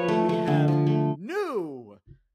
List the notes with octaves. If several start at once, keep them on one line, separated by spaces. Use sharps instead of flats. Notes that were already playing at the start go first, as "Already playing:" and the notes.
Already playing: F3 B4 C#5
A3
A3
D3
F3
A3